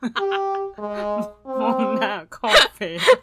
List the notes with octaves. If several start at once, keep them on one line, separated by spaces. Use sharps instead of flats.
G4
G#3
C4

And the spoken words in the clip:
猛男靠北，